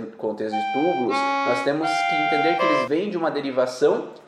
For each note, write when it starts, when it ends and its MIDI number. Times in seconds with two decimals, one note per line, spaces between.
0.53 1.04 79
1.10 1.64 61
1.84 2.54 77
1.84 2.54 79
2.59 2.83 64
2.59 2.83 72
2.59 2.83 74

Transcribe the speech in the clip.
contexto de túbulos, nós temos que entender que eles vêm de uma derivação